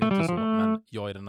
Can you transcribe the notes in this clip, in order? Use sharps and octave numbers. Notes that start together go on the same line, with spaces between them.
A3
G3
E3
F3
A3